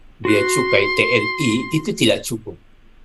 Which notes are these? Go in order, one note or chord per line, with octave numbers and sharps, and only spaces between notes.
F#4 C6 F#6